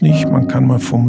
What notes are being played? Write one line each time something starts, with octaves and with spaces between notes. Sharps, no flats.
G#1 F#2 D#3 D#5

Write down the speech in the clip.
nicht. Man kann mal vom